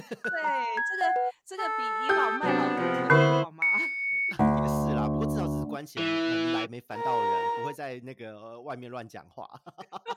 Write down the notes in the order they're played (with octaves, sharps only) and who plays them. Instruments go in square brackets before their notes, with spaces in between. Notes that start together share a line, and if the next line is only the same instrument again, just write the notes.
[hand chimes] F#6
A#5
G#6
F#5
B4
[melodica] A4
[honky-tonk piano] G4 D#6 G6
[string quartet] C3 D4 [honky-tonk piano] F#3 [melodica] B3
[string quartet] C3 F3
[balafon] D3 [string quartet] E4 C5 [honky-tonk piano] B4 C#6 C7
[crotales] C#7
[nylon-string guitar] D2
[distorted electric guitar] E3 [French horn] E4
[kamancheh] A#4 A#5